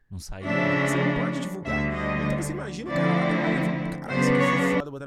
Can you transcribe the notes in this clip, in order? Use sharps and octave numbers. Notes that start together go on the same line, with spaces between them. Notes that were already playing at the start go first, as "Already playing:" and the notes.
C#3 F3 A3 D4 E5
D2 D3 G3 E5
D#5
D3 F3 A3 C4 E4 D5
C#3 F#3 B3 D4 C5
C#5